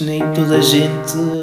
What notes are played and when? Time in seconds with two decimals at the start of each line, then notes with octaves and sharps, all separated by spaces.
0.20 D#3
0.53 C3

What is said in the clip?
nem toda a gente